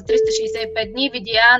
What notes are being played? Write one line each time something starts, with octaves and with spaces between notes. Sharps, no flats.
A4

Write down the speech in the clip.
365 дни, видеа